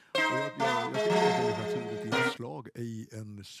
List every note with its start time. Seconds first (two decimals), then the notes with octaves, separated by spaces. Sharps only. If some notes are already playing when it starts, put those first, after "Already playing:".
0.15 D#4 C5
0.60 A3 B3
0.94 G#3
1.10 F3 G#3
2.12 B2 B3 A#4